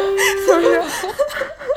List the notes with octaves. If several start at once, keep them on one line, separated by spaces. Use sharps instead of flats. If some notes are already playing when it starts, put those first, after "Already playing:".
Already playing: G4
A#4